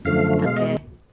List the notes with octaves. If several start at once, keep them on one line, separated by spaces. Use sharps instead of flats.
F#2 D3 F3 A3 F5
B2 G#3 F5
D#5